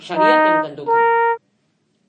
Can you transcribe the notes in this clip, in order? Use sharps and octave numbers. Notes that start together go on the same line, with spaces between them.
D#4
A#4